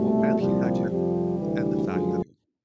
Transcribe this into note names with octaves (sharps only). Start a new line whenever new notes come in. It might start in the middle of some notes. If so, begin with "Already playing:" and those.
Already playing: C2 B2 F#3 G3 A3
C2 A#2 F3 G3
F2 C3 F3 G3
D2 C3 E3
F#2 D3 F3 G#3